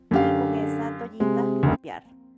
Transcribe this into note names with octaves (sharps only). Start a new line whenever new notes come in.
F#2 D3 G4 F5
C3 G#3
F#1 D2